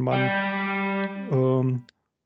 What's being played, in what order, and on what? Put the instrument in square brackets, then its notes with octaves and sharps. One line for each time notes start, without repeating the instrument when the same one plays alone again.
[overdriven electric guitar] G3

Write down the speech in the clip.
man ähm,